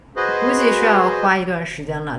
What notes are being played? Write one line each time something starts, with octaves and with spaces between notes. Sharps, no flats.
F#4 G#4 B4 C5 D#5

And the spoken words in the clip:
估计是要花一段时间了。